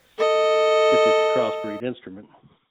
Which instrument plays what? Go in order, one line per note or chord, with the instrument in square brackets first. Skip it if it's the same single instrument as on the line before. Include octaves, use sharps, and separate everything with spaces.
[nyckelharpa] A4 D#5